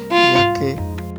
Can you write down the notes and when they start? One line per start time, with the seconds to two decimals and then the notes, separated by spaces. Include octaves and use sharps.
0.12 F4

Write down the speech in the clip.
ya que